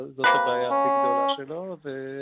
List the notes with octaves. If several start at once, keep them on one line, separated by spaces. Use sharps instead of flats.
C3 A#3 B4
C#4